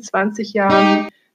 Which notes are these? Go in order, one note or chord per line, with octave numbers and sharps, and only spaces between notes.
D#4 G4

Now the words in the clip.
20 Jahren